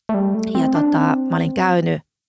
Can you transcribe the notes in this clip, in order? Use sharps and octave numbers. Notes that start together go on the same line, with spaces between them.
A3
G3
A3
C4
D4
C4